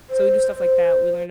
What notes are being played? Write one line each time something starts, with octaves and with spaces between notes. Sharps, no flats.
C5